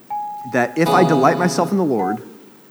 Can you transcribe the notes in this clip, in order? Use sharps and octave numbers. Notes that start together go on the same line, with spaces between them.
G#5
C#3 E3 B3 G#5
F#5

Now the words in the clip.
that if I delight myself in the Lord